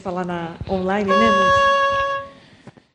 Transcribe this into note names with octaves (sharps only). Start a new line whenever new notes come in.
C#5